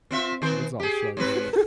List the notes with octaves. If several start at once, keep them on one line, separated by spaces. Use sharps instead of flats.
C4 F4 E5
D#3 C4 C5
G4 G#4
G#2 C4 B4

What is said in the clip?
脖子好酸，对